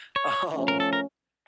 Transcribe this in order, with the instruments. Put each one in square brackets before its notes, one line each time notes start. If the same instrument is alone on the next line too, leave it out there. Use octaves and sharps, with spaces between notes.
[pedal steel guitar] C#5
[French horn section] F3 A3 C#4
[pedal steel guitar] A#4
A4
A#4